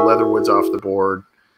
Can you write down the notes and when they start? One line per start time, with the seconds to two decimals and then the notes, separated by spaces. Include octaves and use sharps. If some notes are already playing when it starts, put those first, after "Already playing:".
Already playing: E4 G#4 A#4 E5 G#5 C#6 E6
0.08 F#4
0.20 E4 G#4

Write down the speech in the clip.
Leatherwood's off the board.